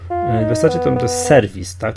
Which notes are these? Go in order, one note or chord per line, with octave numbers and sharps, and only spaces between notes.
F4
D#4
B3
B3
B3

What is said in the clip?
E, w zasadzie to, to jest serwis, tak?